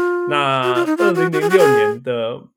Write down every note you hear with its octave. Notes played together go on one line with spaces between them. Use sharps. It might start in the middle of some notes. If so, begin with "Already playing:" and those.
Already playing: F4
F#4
F4
D#4
F4
F#4
F#4
G#4
F#4
G#4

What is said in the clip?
那二零零六年的